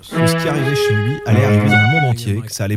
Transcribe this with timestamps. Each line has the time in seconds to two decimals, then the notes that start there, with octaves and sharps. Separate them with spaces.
0.13 E3
0.59 G#4
1.28 G#2
1.70 F#5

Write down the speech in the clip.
que ce qui arrivait chez lui allait arriver dans le monde entier, que ça allait